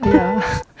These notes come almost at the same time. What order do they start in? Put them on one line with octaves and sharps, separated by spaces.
A5 A#4 B4